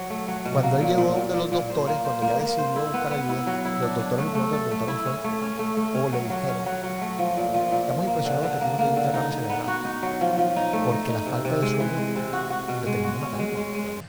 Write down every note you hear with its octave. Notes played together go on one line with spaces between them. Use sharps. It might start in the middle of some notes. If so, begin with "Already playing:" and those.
Already playing: F#3
A3
F#3
B2
A#3
A#2
A#2
A#2
A#2
A#2
C5
A#3
C5
A#3
A#3
C5
E4
B3
B3
E4
F#3
E4
D4
D4
A3
A3
A4
A3
E4
C#4
A3
C#4
A3
A3
C#4
F#3
F#3
C#4
F#3
F#3
A3
F3
A#2
F3
A#2
F3
A#3
D3
D3
A#3
A#3
D3
D#4
D#4
B3
F#4
D#4
F#3
F3
F3
D#4
A3
D#4
D#4
C3
C3
G#3
E3
G#3
C3
F#4
F#4
B2
G#3
F#4
C#4
G#3
G#3
G#3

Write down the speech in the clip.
Cuando él llegó donde los doctores, cuando ya decidió buscar ayuda, los doctores lo primero que le preguntaron fue, o le dijeron, estamos impresionados que a ti no te dio un derrame cerebral, porque la falta de sueño te termina matando Claro.